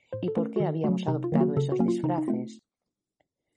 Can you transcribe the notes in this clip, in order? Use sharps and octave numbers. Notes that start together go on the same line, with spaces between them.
A2 C5
A4
A3 C#4 A#4
F#4
D#3 A4
F#3 A3 F#4
C3 D#4
F4
D#3 F#3 A#3
F#4
C#3 A4
F#4
F#3 A#3 C#4
F4
C#3 D#4
D#4
A3 C4 F4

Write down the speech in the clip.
y por qué habíamos adoptado esos disfraces.